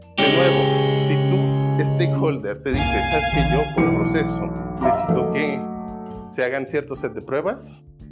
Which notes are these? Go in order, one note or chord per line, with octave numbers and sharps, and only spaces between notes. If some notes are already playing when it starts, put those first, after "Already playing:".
C#3 G#3 C#4 G4
C2 F#2 A#2 F5 G#5
A#1 D3 E3
B1 E3 A3 D6 C#7
E5 F5 A#5 D6
F#3 A3 D#5